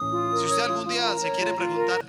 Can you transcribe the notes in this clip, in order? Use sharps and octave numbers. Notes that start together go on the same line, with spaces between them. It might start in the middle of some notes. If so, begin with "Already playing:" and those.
Already playing: D#6
F4
A#4
C#5
F4
F4
A#4 A#5
C#5
F4
F4
A#4